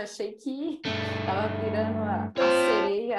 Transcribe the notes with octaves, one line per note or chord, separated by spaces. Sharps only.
G2 A3
C4 F4 C5 C#5 A5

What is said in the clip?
Achei que estava virando a, a sereia,